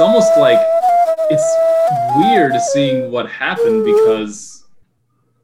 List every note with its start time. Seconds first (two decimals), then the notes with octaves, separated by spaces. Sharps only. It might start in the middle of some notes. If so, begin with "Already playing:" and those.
Already playing: E5
0.82 F#5
0.89 F5
1.06 E5
1.17 E5
1.24 D#5
1.42 E5
1.88 F#5
1.96 F5
2.09 G#5
2.23 G5
2.36 F5
2.50 F5
2.68 C#5
2.86 C5
3.57 A#4
3.70 A4
3.85 G#4
3.98 A4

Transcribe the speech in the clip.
almost like it's weird seeing what happened because